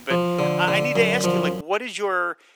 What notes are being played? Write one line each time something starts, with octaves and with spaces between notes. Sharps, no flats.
F3
D3
D3
F#2
F3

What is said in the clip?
But I need to ask you, like, what is your